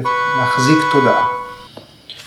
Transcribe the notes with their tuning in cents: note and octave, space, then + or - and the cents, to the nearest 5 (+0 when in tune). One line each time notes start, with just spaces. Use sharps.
B4 +0 C#6 +0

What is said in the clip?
להחזיק תודעה.